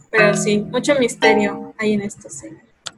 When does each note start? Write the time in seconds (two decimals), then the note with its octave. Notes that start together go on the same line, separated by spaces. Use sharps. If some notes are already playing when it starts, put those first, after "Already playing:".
0.18 E3 G#3 F#4 D#5 E5
1.22 C#4 A#4 D#5 G5 A5